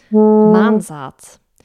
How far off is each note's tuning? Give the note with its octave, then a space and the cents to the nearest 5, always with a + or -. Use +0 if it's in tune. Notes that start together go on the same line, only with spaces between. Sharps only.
A3 -45